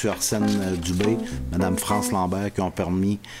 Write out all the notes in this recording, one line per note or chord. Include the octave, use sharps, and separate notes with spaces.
C4 G5
A3 B3
C2
A3 B4
B3 B5